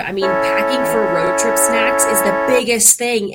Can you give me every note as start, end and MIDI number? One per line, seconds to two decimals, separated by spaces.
0.22 2.59 61
0.22 2.59 64
0.22 2.59 69
0.22 2.59 73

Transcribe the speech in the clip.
I mean packing right. for road trip snacks is the biggest thing.